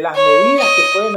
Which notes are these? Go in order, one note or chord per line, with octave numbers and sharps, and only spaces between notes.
C#5
D#5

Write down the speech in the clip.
las medidas que pueden